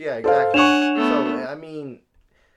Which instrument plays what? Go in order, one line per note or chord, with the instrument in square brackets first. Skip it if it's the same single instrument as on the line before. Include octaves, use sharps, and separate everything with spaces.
[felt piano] A4 C5 F5
[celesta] D4 E7 F7 [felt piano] C#5 C#6 [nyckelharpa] F#5 G#5
[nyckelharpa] A3 B3